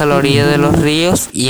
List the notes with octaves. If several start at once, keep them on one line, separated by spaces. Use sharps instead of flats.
F3
D3
A#2
E3
E3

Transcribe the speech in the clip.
a la orilla de los ríos y